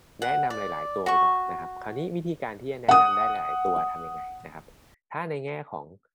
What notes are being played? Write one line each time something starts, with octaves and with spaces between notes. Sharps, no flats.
F#5
D5
F#4 C#6
F#5 D#6